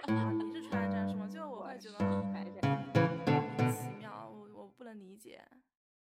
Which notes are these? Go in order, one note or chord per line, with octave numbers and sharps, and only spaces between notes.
A2
G2
G2
C#3
C#3 E3
B2 D3
B2 D3